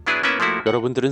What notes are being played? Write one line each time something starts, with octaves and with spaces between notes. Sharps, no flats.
F#3 B3 D4 E4 G#4 B4
A#3 B3 C#4 E4 B4 E5
F3 A3 A#3 E4 F#4
F#5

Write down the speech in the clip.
여러분들은